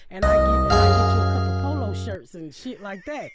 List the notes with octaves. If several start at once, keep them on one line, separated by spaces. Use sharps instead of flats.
C2 D#5
F#2 G#4 F5